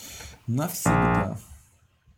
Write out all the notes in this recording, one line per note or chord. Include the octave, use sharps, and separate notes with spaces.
A#1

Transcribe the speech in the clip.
Навсегда.